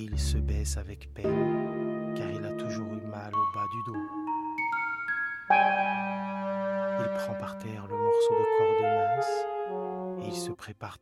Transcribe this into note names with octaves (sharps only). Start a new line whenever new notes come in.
C#2
D#3 A3 E4 F4 G4 D#5
C#6
D#4
A#5
C#7
F6
G#6
G3 G5 G#5
A#4
A4
F5
G#4
F#3
F3